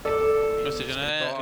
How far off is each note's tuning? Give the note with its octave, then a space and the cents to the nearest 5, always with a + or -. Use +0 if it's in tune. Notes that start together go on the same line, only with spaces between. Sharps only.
A4 +0 D5 +0